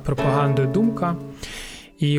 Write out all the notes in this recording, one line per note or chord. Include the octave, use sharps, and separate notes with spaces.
C#3 A3